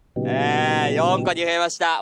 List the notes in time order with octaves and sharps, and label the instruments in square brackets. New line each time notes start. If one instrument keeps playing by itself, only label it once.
[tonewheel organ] A#2 C#3 F#3 B3 D#4 G4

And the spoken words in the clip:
えー、4個に増えました。